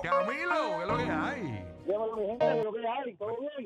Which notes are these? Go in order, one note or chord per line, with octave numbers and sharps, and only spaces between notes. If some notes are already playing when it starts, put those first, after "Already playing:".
Already playing: B3
C#5
D#5
C#5
D#4
G#1 F#2 D#3 F#3 B3 D#4
D#3 A#3 D#4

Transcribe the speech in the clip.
Camilo, ¿qué es lo que hay? Llévalo, mi gente, que lo que hay, todo bien.